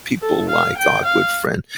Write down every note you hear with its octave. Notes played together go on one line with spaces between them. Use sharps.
A4
F5
G5
F5